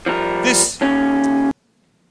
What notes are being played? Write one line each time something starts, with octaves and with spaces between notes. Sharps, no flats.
F3 G3 A#4
D#2 C#4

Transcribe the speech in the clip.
this